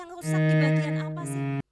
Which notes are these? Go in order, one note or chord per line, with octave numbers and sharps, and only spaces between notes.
D#3
C#3